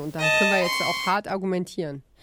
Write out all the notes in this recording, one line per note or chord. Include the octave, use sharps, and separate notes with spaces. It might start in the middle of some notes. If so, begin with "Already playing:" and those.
D#5 A5
C6 C#6